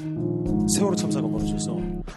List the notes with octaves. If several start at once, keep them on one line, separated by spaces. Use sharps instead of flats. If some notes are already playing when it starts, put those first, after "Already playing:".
Already playing: D#3
A#1
G#2
G#3
D#3
G#2
F3